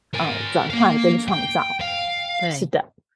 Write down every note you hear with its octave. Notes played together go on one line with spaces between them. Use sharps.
A#4 G#5
A#3 F5
G5
F5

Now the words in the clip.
呃转换跟创造。对，是的。